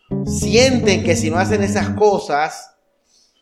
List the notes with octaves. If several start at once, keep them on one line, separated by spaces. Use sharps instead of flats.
C#3 G3
E2 G#3
C#3 G#3
G2 A3
D3 A#3
A3
G2
G#2 A#3
G#2
G#2
G2 G#3
G2
G2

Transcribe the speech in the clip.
Sienten que si no hacen esas cosas,